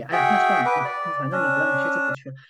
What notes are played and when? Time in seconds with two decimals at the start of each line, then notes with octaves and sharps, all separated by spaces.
0.12 F#4 G#4 E5 G5
0.66 B4 D6
0.85 D5
1.32 C#4 D4